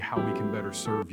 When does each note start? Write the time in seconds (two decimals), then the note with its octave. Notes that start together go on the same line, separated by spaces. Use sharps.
0.16 A1 A2 F#3 B3 E4 G4
0.85 A4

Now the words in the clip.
how we can better serve